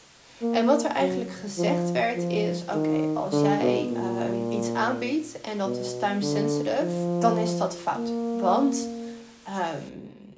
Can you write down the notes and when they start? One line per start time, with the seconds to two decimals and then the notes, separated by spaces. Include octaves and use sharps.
0.42 A#3
1.00 F#3
1.58 F3
2.16 F3
2.74 D#3
3.32 D3
3.61 B2
3.90 A#2
5.65 B2
6.22 D3
6.81 F3
7.97 A#3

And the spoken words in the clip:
En wat er eigenlijk gezegd werd is: oké, als jij uh, iets aanbiedt en dat is time sensitive, dan is dat fout. Want um,